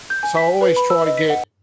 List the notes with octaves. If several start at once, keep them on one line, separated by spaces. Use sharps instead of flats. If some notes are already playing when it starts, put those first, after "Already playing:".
G6
G#5
B6
B4
B5
E6
D#5
B6
F#5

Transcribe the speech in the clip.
so I always try to get.